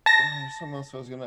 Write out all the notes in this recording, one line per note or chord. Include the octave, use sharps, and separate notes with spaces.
A5 A#6